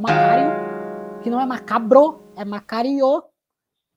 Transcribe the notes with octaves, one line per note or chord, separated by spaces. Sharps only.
D#3 F#3 G#3 F4 F5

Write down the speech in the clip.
Macário, que não é macabro, é Macario,